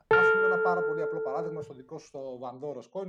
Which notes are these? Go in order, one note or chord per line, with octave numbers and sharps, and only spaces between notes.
A4 F6